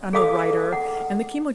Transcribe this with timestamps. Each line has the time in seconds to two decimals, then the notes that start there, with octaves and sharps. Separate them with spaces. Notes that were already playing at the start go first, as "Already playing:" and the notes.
0.13 G#4 A4 F5 D6 D#6
0.72 F#5